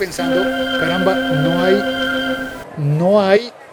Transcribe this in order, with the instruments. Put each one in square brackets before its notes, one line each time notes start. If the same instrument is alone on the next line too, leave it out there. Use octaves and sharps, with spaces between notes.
[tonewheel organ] C4 F5 G6